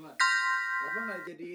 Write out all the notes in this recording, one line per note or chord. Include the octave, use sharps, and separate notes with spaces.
C6 F6 G6 A#6 B6